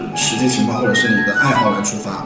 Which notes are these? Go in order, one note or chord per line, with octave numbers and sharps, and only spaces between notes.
G#5
D#6
F#6
A#6
G#6
F#6
C#6
B5
C#6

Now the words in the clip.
实际情况或者是你的爱好来出发。